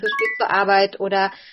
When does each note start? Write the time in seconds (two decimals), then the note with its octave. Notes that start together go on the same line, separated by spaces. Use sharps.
0.06 G#6
0.12 C#6
0.19 C#7
0.25 B6